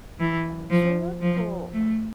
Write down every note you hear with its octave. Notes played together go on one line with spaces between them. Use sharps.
E3
F3
F3
A3